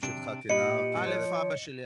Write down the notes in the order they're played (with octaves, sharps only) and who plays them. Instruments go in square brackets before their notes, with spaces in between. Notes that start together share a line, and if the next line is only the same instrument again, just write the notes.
[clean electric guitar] C3 D4 [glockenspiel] D7
[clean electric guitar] A#2 E4 B4 [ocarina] G4 [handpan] D#5 [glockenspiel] C#7
[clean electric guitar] F3 [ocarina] C#5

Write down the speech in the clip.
שלך כנער, א', כילד? אבא שלי